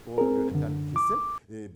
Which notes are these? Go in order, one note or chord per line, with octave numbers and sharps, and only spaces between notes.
C4 G#4 A#4
F#2 D3
D6